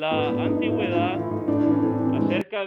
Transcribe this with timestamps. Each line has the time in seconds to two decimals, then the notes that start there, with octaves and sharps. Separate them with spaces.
0.11 A2 B3
0.28 A2 D4
0.45 A2 D#4
0.57 D#4
0.63 A2
0.68 E4
0.80 A2 F4
0.91 F4
0.97 A2
1.02 F4
1.14 E3 E4
1.31 A2 D#4
1.48 A2 D4
1.59 D4
1.65 E3
1.71 C#4
1.82 A2 C4
1.94 D4
1.99 E3
2.05 C4
2.16 E3 G#3